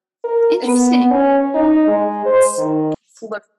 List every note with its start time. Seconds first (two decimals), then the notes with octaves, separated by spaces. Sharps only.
0.24 A#4
0.63 B3
1.11 C#4
1.54 D#4
1.87 G#3
2.26 C5
2.58 D#3